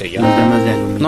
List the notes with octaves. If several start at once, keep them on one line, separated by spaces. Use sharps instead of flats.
C4 D#4
A#4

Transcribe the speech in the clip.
y los demás de aluminio.